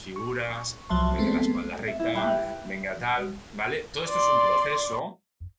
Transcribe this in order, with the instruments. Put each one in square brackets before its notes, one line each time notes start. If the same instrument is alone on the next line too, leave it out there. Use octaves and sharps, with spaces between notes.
[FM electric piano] C#6
C2 F3 F#3 E5 A5 C6
G#3 A3 B3 C4 A4
[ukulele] E5
E4
G4 B4 E5 B5
[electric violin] D5 C6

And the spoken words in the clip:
figuras, venga la espalda recta, venga tal, ¿vale? Todo esto es un proceso